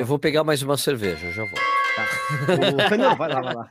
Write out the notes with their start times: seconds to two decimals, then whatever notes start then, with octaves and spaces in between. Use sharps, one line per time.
1.04 F5
1.56 C5 C#5 E5
1.84 C5 C#5 E5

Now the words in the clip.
Eu vou pegar mais uma cerveja, já volto. Tá. Não, vai lá, vai lá.